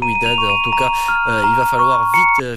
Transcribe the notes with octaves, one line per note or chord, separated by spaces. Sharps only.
A#5 D#7
D#7
F7
C#6
D#7
A#5
F6
A#5
C#6
A#5 C#7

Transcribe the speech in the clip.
Wydad. En tout cas, il va falloir vite